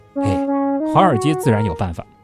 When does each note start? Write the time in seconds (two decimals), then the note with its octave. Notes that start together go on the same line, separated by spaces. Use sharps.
0.15 C#4
0.47 C#4
0.80 D#4
1.12 F#4
1.43 A#4